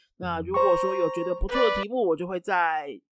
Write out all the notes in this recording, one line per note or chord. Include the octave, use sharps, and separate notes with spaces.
F2
C5 A#5 C#6
B4 D5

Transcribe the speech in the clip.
那如果说有觉得不错的题目，我就会在